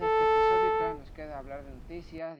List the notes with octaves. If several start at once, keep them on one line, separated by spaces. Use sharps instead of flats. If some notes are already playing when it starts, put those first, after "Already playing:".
Already playing: A4